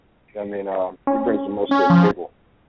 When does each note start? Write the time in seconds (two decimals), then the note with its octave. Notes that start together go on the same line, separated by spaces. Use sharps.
1.07 C#4
1.71 C#4
1.90 F3